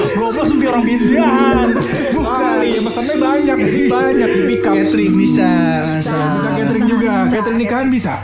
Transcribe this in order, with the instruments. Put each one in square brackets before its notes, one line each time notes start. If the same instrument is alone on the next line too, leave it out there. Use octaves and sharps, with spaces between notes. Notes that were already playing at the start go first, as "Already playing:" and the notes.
Already playing: [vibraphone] F4 G#4
D#4
B3
A#3
F4 G#4
F#4 A#4
F4 G#4
F4 G#4
F4 G#4
D#4 F#4
F4
D#4 F#4
F#4 A#4
A#4
F4 G#4
F4
D#4
D#4
B3
C#4
B3
B3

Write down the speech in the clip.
Go Box mimpi orang pindahan. Bukan. Kali, mesennya banyak, jadi banyak di pick up. Catering bisa. Bisa. Bisa catering juga. Bisa, Catering nikahan bisa.